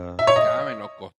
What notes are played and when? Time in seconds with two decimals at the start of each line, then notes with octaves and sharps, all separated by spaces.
0.19 E5
0.27 C#5
0.36 D#5